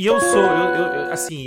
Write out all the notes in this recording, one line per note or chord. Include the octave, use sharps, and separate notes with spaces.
C#5
F4
B4
F#5